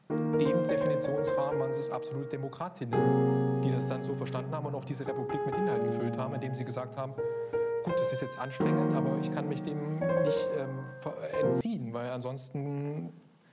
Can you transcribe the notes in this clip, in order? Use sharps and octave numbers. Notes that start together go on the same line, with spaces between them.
D#3 A#3
A#4
C5
C#5
C5
C#5
A#4
C5
A#4
C3 F#3 A#3 G#4
G#4
G#4
G#4
A#2 G#3
A#4
A#4
C5
D#3 F#3 A#3
C#5
C5
C#5
A#4
C5
C5
C3 F3 A#3 A#4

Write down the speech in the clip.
dem Definitionsrahmen, waren Sie es absolut Demokratinnen die das dann so verstanden haben und auch diese Republik mit Inhalt gefüllt haben, indem sie gesagt haben, gut, das ist jetzt anstrengend, aber ich kann mich dem nicht ähm, entziehen, weil ansonsten